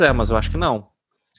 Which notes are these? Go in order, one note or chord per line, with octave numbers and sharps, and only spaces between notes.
E1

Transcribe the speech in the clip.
é, mas eu acho que não.